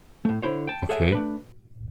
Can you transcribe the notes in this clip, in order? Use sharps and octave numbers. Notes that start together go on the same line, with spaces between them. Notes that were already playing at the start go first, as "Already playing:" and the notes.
A2 A3
D3 E4 C5 C#5
G5 A5
G#4 A4 C#5 E5 F#5 G#5
A3 D4 B4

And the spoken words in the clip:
Okay.